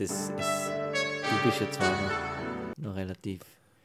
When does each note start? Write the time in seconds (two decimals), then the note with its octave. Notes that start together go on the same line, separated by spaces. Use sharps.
0.09 G2 D3 G3 D4 A4
0.38 E5
0.66 D3 A3 D4
0.94 C#5
1.23 C#3 G3 D4 G4 A4
1.80 E2 C#3 E3 G3 F#4
2.08 A4
2.37 A2 F#3 B3